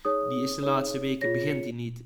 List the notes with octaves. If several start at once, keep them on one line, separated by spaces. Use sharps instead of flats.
D#4 G#4 C#5 D#6
D#4 G#4 C#5
F4 G#4 C#5 A#6
C#7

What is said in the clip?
Die is de laatste weken, begint hij niet.